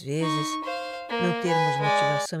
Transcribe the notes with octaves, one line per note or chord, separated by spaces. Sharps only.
D#4 C#6
C5 F5
A#3
B4 G#5
G#3 D5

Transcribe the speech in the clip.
vezes, não termos motivação